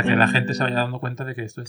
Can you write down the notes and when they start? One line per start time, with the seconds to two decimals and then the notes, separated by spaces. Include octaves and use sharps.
0.04 G3 B3 G6 G#6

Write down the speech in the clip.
Para que la gente se vaya dando cuenta de que esto es.